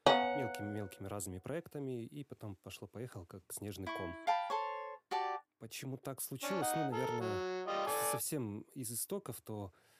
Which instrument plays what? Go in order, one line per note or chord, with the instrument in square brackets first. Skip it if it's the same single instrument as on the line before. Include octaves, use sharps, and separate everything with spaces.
[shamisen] B3 C#4 [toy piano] C#5 F5 A#5 [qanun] F#5
[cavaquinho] E4 C#6
F5 G5 A5 B5
A4 C5 C#5
F#4 G4 D5 A5
[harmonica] C#4 D4
D#4 F#5
A4 A#4
F#3
G3 F4 D#5
A4 D5 G#5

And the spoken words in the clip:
мелкими-мелкими разными проектами, и потом пошло-поехало, как снежный ком. Почему так случилось? Ну, наверное, если совсем из истоков, то